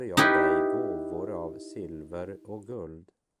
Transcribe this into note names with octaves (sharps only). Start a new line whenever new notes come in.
D#4 E4 G4 B4